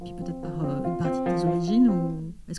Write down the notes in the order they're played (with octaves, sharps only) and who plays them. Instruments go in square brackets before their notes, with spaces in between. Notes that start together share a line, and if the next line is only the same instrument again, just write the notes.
[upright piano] F3
C4
F3
C4
F4
C4
F3
F4
F4
C4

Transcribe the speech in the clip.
puis peut-être par euh, une partie de tes origines Est-ce